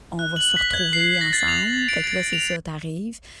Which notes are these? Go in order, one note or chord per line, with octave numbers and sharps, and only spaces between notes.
F#6
F#7
B6
G#6
C7
A#6
A6
F7
D7
A6
F7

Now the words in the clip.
On va se retrouver ensemble. Fait que là, c'est ça, t'arrives.